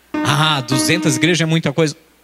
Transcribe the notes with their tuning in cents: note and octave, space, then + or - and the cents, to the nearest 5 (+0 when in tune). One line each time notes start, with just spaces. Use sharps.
D#4 -45
D#4 -10